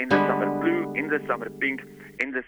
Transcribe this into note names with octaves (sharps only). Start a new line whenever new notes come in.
D3 G3 G#3 B3